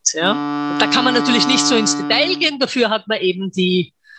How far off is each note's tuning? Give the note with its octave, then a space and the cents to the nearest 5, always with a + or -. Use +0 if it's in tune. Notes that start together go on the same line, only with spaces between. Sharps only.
D3 -15